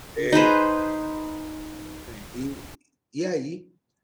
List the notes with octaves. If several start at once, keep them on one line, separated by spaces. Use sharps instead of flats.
D#4 G#4 B4 C5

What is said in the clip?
é exato. Sim. E, e aí,